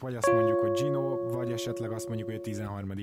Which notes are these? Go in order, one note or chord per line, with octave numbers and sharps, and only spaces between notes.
F4 C#5